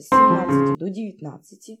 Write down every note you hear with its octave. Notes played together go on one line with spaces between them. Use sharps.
C4 C6
F3
C#3